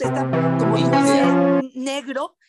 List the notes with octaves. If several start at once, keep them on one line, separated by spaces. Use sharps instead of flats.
C3
E3
C3
C#4
F3